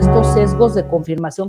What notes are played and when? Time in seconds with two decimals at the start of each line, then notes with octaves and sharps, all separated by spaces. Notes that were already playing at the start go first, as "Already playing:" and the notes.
Already playing: C#2 F#3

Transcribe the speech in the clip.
estos sesgos de confirmación,